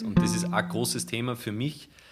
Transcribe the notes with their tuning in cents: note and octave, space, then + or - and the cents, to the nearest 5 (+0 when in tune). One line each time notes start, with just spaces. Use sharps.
F3 +5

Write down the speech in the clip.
Mhm. Und das ist ein großes Thema für mich,